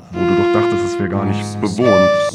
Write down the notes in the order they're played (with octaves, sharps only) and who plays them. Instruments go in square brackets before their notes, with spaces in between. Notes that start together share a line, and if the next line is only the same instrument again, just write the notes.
[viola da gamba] F4
G#2
D5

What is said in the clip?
wo du doch dachtest, es wäre gar nicht bewohnt.